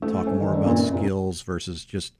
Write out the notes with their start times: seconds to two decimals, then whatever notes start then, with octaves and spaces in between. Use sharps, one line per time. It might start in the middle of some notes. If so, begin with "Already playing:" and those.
0.02 A3
0.27 C#4
0.40 D#3
0.53 G2
0.67 A#2
0.79 F#2
0.94 F#1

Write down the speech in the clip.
Talk more about skills versus just